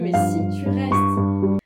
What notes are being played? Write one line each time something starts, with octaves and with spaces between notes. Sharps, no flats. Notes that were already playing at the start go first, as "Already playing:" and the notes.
Already playing: F3
G2 F5
G2
G2
G2 C#6
G2
G3